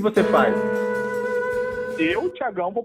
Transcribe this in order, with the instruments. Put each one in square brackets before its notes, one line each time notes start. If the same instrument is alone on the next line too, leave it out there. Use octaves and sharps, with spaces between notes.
[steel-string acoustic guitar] G#3 A3 [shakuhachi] B4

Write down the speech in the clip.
você faz? Eu, o Thiagão, vou